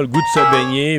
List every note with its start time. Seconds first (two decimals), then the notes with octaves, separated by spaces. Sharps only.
0.14 A#5
0.36 A#3 C#4 G#4 E5
0.53 C#5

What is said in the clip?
le goût de se baigner,